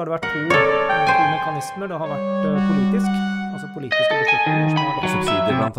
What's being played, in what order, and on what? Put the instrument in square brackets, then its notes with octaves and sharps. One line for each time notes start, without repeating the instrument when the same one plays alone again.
[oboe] A#4 [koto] F#5
[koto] A4 C#5 [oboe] D5
[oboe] G5
[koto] C5 G#5
[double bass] G3 [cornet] C#5
[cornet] F#4
F#5
[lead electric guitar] D#5
A4
G#5
D#3
B5
F#3
E5
C3